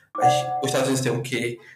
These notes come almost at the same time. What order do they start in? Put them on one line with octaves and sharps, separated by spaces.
D6 C5 F#5 D5